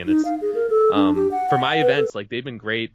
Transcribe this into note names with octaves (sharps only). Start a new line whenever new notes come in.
D#4
F5
G#4
A#4
A4
D4
G4
F#5
F#5
B4
A4